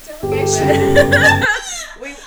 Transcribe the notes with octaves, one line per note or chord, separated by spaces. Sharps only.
G1 G4
A4
G4
F#2 C#3 G3 C#4 G4
A4
G4
G1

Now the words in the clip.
Delegation. we